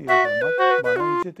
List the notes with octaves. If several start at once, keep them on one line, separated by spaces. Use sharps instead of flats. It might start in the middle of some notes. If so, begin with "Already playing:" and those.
F#4 E5
D5
B4
F#4 C5
B4
B4
F#4
F4